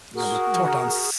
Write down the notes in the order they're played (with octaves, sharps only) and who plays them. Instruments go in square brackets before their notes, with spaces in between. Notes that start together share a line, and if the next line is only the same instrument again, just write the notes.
[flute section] F#4 G#4 A#4